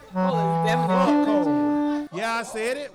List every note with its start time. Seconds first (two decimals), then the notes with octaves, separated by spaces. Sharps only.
0.13 F#3
0.31 E3
0.87 F#3
1.07 D4
1.26 D4
1.45 D4